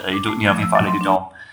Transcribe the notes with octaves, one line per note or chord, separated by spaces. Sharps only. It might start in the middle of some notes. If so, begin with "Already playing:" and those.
D6
A3
F3
E6
F#3
C6
D4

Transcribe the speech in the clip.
äh, die drücken dir auf jeden Fall alle die Daumen.